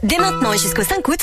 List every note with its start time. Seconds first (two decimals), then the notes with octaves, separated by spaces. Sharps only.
0.19 E3 B4 E6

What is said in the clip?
Dès maintenant et jusqu'au 5 août,